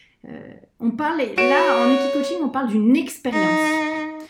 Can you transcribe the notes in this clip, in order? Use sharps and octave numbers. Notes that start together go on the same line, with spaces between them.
F#4 C#5 D7 E7
D#4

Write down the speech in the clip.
Euh, on parle là en équi-coaching, on parle d'une expérience.